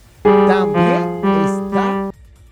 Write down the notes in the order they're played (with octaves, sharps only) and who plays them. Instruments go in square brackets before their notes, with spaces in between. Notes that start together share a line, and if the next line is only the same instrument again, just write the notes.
[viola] G3 [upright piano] G#4
[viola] F3
G3
G3